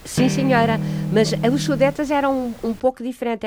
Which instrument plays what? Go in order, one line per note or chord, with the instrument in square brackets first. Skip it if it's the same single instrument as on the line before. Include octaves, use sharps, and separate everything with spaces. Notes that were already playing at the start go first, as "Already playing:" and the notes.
[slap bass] D#3 G3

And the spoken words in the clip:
Sim, senhora, mas os Sudetas eram um, um pouco diferente.